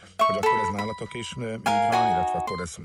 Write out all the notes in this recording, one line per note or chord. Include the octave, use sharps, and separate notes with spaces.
E5 C#6
A4 B5
B5
A#4 F5 G#5
D#4 F#4 G#5
C6